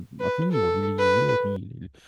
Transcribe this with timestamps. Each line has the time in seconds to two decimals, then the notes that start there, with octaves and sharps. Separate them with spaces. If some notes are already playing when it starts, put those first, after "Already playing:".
0.20 B4
0.51 A4
0.98 B4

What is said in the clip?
отменила, или ее отменили, или,